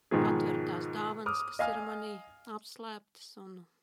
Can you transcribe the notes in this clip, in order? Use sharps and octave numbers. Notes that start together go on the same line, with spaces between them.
G#2 B2 D#3 F3 B3 G#4
D6 D#6 F6
D#5 F5 G#5 F6